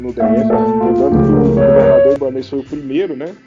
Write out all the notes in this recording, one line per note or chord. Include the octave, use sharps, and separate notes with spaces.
A#2 A3 E5
A4
F4
C#2 C#3 F3 A3 G4
A#4
C#5
A#4
C#5